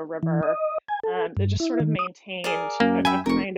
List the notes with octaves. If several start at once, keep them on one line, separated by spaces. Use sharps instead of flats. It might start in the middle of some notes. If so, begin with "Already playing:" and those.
E3
D#5
G#5
A4
G2
E4
D#3
D#6
G#4 A#4 D5
F#2 A#3
E5 G5 G#5 B5
F1 A#4 C#6